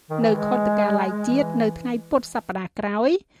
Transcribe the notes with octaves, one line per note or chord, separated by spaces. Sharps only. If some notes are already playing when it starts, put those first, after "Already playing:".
D#3
E3
G#3
G#3
E3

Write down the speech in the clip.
នៅខុទ្ទកាល័យជាតិនៅថ្ងៃពុធសប្តាហ៍ក្រោយ